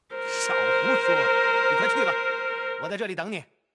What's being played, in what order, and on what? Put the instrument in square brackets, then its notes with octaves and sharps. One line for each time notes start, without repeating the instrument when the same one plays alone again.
[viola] A#4 C5